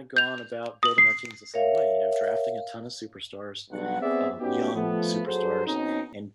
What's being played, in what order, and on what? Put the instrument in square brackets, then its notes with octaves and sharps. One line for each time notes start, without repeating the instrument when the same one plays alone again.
[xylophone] G6 F7
D#6 F#7
[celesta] C7
[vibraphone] A#4 C#5 E5 F5
[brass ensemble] B1 G2 F#5
B3 C4 G#4 C5 D5 E5
B3 C#4 D#4 F#4 G4
F3 A3 B3
F#3 G#4 A4 C5
B2 C4 C#4 D#4